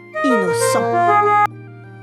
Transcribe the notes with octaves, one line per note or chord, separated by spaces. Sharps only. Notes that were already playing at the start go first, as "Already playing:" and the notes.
D#5
A#4
A#4
C5
A#3
F4
G#4
G#4